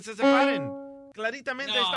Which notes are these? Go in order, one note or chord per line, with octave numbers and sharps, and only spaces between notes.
C#4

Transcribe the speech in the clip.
se separen. Claritamente están...